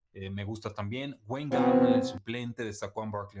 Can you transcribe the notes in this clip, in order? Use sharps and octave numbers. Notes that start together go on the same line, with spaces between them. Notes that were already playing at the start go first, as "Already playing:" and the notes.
E2 B2 C4 F#5